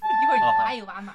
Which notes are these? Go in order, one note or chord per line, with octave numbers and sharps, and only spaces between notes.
A5